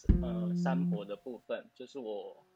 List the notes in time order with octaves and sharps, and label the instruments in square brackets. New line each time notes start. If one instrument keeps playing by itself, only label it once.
[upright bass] F3